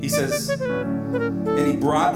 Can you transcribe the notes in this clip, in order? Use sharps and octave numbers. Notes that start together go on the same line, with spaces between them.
D5
D5
C#5
C5
B4
B4
A#4
A4